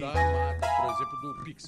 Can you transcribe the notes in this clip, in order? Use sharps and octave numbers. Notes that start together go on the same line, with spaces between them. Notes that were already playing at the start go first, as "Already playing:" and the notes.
E2 B4 G#5 A#6
E5 F5 G#5 A#5 B5
D6